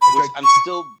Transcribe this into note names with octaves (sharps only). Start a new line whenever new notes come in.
B5
C#6